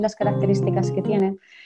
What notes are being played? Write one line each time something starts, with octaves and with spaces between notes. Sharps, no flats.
C3 D#3 G3 C#4 C5
G4
F4
G#4
D#3 G3 A#3 A#4